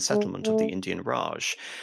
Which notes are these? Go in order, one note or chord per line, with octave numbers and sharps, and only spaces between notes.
G#3
A3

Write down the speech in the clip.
settlement of the Indian Raj,